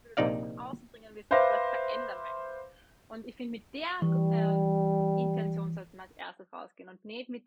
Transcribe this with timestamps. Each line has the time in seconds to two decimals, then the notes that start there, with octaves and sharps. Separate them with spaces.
0.17 A#1 C3 D#4 D5 F5
1.31 B4 C5 E5 F5 D6 A#6
4.02 E3 G3